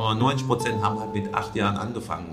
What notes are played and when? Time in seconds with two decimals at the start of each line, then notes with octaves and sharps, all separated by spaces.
0.21 C3
0.60 A4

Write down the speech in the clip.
wir mal 90 Prozent, haben halt mit acht Jahren angefangen.